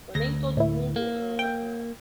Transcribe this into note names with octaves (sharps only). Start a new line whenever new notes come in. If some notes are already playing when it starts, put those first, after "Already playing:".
D2 A#6
A2 E4
A#3
G5